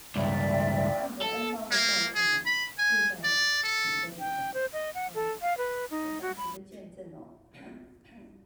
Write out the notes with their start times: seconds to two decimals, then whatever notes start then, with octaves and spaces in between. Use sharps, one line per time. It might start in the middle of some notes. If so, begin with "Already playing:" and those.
0.16 C#2 G2 D5 E5 G5
1.21 A4
1.71 A#3
2.15 G#4
2.46 B5
2.78 G#5
3.24 D5
3.64 A4
4.20 G5
4.54 C5
4.73 D#5
4.95 F#5
5.15 A4
5.42 F5
5.58 B4
5.91 D#4
6.22 F#4
6.37 B5